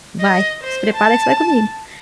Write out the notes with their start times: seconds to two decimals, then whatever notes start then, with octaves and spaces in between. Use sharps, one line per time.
0.20 D#5
0.63 C5
0.94 A5